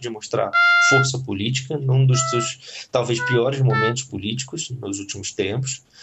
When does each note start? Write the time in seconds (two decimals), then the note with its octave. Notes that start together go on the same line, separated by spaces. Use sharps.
0.54 F5
2.14 E5
3.19 B4
3.72 A4